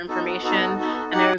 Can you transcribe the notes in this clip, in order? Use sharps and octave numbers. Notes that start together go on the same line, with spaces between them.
B3 D#4 F#4 A4
B3 D#4 F#4 A4
B3 D#4 F#4 A4
D#4 G4 F#5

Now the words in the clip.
information and there,